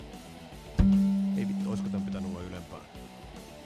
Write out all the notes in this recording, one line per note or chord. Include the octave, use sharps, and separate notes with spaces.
G3